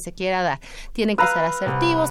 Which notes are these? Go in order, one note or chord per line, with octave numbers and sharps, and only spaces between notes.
B4 F5 A#5 E6
C2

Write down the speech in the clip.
se quiera dar. Tienen que ser asertivos,